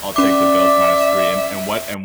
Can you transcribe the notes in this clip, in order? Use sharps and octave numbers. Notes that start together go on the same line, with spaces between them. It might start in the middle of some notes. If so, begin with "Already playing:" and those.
C#4 D5 E5 D6